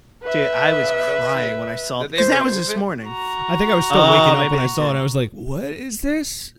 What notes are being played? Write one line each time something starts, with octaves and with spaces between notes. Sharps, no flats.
B4 E5
C5
F#4 A#5